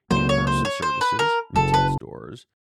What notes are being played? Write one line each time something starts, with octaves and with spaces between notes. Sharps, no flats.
C#2 C#3 F#3 A#3 C5
C#5
C5
C#5
C5
B4
A#4
F#1 F#2 C#3 A4
B4